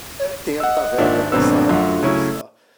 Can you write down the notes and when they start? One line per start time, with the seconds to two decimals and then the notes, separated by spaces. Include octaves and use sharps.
0.60 D#5 F#5 E6
0.98 G#1 A#2 D4 E5
1.32 G#1 D2 B2 F#3 B3 C4 D4 E6
1.69 F#2 F4 F#5
2.03 C#3 F#3 A3 C#4 E4